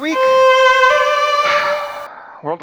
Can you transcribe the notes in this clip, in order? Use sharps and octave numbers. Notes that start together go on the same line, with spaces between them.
C5
D5